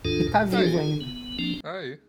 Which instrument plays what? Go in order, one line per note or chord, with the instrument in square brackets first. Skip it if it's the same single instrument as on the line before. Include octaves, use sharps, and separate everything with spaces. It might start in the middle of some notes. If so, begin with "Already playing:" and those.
[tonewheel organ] D#2 G#2 D#3 D4 F4 A4
A#2
D4 D#4 A4 C5 D5
F4 G#4
B3
F3 A#3 C4 D4